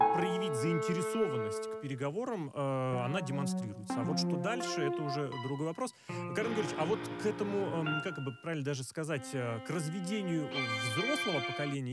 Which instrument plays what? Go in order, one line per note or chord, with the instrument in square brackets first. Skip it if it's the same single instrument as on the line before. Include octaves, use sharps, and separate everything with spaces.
[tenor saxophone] A3 [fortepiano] G#5
[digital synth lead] F#3
C4
F3
F4
B5
[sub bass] A#2 [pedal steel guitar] F3
[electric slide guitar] D4 F4 G#4
[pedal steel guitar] F5
[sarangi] C4
[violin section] D6 G6 C7
[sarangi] F3
F4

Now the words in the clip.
проявить заинтересованность к переговорам, э, она демонстрируется. А вот что дальше, это уже другой вопрос. Карен Георгиевич, а вот к этому, э, как бы правильно даже сказать, э, к разведению взрослого поколения